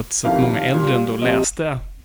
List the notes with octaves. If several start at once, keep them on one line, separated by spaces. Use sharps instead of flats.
F2 C3 D#3 F5
A#2 G3
C3 F3 D#5